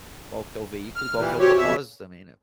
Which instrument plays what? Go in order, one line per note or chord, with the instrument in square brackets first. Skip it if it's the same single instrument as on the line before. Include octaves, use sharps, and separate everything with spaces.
[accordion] F6
A#2 E3 G3
[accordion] C4 G4 C#5 [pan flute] F#4
[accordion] F2 B2 E5